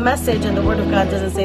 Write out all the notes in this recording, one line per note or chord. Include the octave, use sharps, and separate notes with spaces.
E3 G#3 B3 C#4 E4